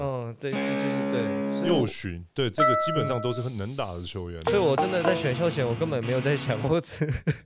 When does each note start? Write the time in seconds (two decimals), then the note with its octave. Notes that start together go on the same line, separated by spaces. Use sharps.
0.53 G#3 C#4
2.58 D#5 E6 B6
4.47 B2 A#4
4.78 E2 A2 D#3 F4 G5
5.05 E4 B4
6.03 C#3 B3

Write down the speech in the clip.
嗯，对，这就是对。右巡，对，这个基本上都是很能打的球员。所以我真的在选秀前，我根本没有在想，我只